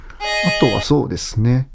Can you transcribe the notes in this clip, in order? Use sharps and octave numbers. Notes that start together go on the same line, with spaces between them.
G#4 D#5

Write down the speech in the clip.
あとはそうですね。